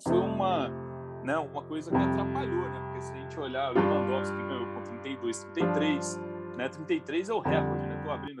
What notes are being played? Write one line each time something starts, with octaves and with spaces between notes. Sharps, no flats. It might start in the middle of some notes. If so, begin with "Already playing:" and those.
F2 C3 F3 A3
F2 C3 G3
G2 G3 D4 F4
G2 F3 D4 F4
F2 D3 G3